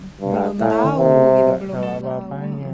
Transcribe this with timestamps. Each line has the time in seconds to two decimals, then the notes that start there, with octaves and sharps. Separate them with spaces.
0.20 G2
0.59 A2
0.98 C3